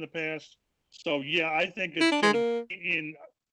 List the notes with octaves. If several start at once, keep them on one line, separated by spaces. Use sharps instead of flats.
E4
D4
G#3
A#3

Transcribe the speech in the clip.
the past. So yeah, I think it's going to be in.